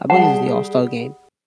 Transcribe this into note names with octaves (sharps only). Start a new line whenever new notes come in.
G3 G#4 F#5 A5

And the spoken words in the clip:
I believe it was the All Star game,